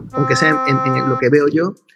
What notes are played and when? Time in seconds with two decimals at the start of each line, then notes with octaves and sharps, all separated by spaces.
0.13 C4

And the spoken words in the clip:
aunque sea en, lo que veo yo,